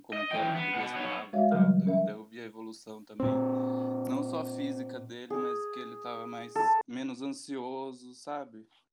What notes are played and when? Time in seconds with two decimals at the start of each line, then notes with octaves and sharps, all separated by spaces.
0.13 D#5
0.32 E3 G5
0.55 B3
0.74 B2 F#5
0.94 B3 C#5
1.33 G#3 F#4 C#5 D5 E5 F5
1.51 C#3 E3 F#3 G3 A#4 F6
1.86 C#4 A#4 E5
3.20 A#2 C4
5.30 G#4
6.55 A4